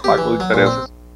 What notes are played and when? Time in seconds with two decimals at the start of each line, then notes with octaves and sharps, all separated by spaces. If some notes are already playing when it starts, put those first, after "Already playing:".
0.04 G4
0.18 E3
0.40 F#3
0.54 A#2
0.66 C4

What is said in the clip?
pago de intereses